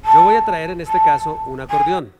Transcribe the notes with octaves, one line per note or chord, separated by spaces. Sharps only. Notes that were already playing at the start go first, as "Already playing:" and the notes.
A5
A5
G#5